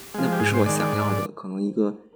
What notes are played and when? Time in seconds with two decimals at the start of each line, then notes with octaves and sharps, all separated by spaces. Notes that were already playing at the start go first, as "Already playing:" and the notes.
0.14 F3 G#3
0.33 G4
0.40 G#2 G#4
0.54 C5
0.66 D#3 G#3 D5
0.79 D5
0.92 G#2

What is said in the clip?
那不是我想要的，可能一个